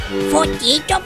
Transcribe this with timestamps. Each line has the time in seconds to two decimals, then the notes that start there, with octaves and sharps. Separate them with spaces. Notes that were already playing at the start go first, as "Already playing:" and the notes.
0.07 G2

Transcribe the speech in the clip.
fotito